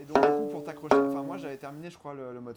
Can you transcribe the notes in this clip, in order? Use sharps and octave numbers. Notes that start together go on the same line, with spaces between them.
C#3
D3
C#3